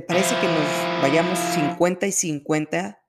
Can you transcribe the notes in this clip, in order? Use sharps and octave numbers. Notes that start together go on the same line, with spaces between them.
F3 E4